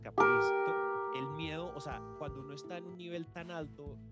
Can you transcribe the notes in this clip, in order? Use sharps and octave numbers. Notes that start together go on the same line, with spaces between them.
G4 A#4